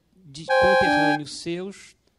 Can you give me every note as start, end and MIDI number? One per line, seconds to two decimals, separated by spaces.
0.50 0.80 72
0.50 1.15 79
0.50 1.15 80
0.85 1.12 62